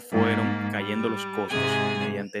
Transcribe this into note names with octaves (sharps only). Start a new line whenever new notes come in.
G#2 A#3
G3
G#2 C3 G#3 G#4 G#5